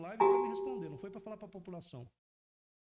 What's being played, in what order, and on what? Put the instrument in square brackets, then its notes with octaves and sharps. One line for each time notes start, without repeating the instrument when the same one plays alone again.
[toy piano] F#4 G4 G#5 A#5